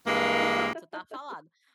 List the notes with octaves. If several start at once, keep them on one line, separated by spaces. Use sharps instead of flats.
G2 E3 G#3 A#3